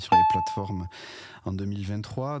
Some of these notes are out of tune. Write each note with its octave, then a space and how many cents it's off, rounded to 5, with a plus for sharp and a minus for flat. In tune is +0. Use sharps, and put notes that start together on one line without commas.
A5 -20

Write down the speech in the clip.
sur les plateformes en 2023.